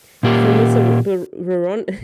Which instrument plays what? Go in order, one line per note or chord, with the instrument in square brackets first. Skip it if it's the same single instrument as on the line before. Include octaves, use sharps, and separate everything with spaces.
[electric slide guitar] A#2 A#3 G4